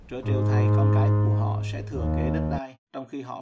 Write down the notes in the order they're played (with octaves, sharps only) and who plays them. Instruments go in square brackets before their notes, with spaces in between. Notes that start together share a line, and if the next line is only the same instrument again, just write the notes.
[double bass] G#2
D#2